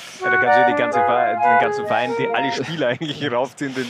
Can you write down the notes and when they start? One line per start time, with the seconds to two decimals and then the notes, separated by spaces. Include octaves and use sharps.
0.20 F#4
0.43 D5 F#5 A#5
0.66 D4
0.89 F4 G#4 B4
1.13 F4
1.36 B4 F5 G#5
1.59 G#4
1.82 D#5 G#5
2.06 A#4
2.29 F5 A#5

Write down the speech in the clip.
Ja, da kannst du die ganze den ganzen Verein, die alle Spieler eigentlich raufziehen, denn